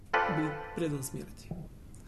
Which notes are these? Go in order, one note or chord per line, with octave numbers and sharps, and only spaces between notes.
C4 F4 A4 B4 D5